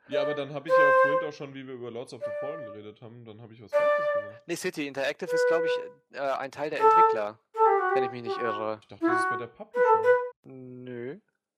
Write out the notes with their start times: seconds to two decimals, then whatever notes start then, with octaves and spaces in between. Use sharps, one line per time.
0.12 D5
0.68 C5
2.21 D5
3.73 D5
5.27 B4
6.78 A4
7.55 A4
7.66 G4
7.79 F#4
7.90 G4
8.24 G4
8.32 F#4
9.01 E4
9.08 F#4
9.74 B4
9.85 A4
10.03 B4